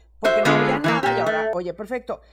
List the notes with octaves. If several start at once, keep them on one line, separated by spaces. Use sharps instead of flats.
F#4 C5 E5
D3 G#3 B3 F4 G#4 A4
E3 G#3 A#3
A#2 G4
A3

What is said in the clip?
Porque no oía nada y ahora, oye, perfecto.